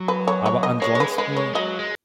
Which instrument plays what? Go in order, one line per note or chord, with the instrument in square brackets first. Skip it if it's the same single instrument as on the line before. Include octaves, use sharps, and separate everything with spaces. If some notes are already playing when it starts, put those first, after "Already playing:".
Already playing: [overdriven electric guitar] F#3
[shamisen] B4
C#5
C#5
D#5
[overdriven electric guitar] G#3 [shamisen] C#5
[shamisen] C#5
B4
[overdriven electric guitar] G#3 [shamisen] B4
[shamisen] C#5
[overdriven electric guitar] F#3 [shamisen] D#5
[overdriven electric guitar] G#3